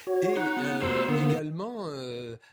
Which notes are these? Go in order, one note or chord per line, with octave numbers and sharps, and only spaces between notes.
F#4 C#5
D#4 F#5
B3
A#3 F4 F#4 C5 C6 E6
D3 A#3 B3